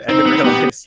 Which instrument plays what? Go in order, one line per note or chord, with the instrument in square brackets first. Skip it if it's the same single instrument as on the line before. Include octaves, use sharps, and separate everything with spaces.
[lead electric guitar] C4 [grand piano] D#4
[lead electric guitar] B3
[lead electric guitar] B3 [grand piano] G4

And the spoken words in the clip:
and then realized,